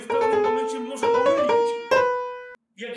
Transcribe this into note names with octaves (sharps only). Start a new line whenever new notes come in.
A#4
A4
G#4
A4
A#4
B4
C#5
D5
A#4
C5
B4